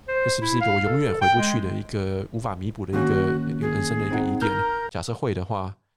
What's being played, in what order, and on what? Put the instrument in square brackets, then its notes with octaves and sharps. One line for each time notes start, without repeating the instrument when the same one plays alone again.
[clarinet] C5
E4
F5
A4
G5
G#3
[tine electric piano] D#3 A#3 C#4 [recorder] F#4
[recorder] G#4
[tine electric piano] C4 D#4 F#5
[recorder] A#4 [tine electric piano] A#5 F6 G6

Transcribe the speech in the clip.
这是不是一个我永远回不去的一个无法弥补的一个人生的一个疑点？假设会的话，